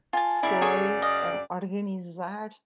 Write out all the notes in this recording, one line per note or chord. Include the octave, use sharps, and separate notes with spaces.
F4 G#5 A5
F#2 C#3 E4 D5 E5
G#4 A4 C#5
D#5 F5